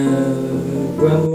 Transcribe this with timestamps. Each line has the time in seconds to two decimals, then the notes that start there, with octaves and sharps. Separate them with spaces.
0.06 C3 F3 A#3 C4
0.52 F2 E3 A#3
0.75 A#3 D4
0.98 G2 F3 A3 E4
1.10 D4